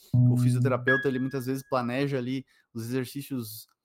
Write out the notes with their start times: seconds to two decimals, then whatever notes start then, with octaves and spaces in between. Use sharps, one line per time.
0.14 B2
0.88 G#6